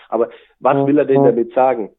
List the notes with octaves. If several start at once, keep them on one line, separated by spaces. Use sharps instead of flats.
C#3
C#3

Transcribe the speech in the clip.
Aber was will er denn damit sagen?